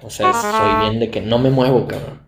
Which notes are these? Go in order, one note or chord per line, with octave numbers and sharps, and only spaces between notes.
F#4
A#3
G#3
A3